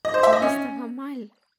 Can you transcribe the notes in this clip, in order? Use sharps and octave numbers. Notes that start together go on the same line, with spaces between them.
D#5
C5
E5
D#5
C#4